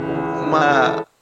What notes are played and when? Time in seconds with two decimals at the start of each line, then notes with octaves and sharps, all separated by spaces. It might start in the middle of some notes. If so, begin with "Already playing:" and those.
Already playing: C#2 C#3 E3 B4
0.15 C#2
0.42 C#3 E3
0.67 C#2 A4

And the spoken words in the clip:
uma,